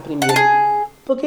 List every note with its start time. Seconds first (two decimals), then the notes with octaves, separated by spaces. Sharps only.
0.22 F#5
0.29 A5
0.36 G#4